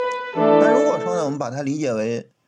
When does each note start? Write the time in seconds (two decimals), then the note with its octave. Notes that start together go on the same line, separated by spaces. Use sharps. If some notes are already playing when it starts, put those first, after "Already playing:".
Already playing: B4
0.36 E3 A3 D4 A4